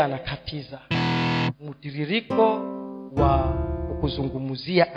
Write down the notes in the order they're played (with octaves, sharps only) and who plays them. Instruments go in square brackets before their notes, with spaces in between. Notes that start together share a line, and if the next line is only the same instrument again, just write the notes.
[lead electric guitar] B2 E3
[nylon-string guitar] G3 C4
[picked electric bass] D#1 C#2 C#4 [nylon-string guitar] F3 E4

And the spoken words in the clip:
anakatiza. Mtiririko wa kukuzungumzia